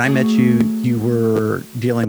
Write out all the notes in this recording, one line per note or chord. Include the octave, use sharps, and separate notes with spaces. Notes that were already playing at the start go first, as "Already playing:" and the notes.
F#3 A3 G#4